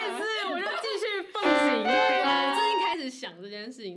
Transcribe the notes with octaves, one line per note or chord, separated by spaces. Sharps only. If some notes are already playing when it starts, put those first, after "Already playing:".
C4 D4
C5 F#5
C#4 B5
A#5